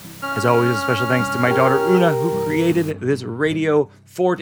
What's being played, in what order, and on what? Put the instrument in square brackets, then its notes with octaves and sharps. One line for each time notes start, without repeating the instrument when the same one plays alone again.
[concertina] C#4 F6
[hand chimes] G4 G5 [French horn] A#4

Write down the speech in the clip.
As always, a special thanks to my daughter Oona, who created this radio fort.